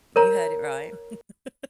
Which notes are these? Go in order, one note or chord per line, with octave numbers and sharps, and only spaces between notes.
A#4 C#5 A#5